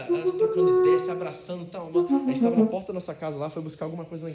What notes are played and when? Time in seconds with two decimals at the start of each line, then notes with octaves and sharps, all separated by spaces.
0.09 F4
0.24 F#4
0.39 A4
0.54 F#4
1.94 F4
2.09 C#4
2.25 C4
2.40 A#3
2.56 A3